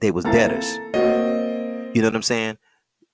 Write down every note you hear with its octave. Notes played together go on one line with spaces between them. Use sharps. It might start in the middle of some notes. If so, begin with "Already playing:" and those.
A#3 C4 E4 A4 A#5 A6
A#3 C4 F#4 C#5 D#5